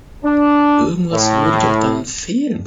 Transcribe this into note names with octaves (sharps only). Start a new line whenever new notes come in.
D4
A2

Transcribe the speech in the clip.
Irgendwas würde doch dann fehlen.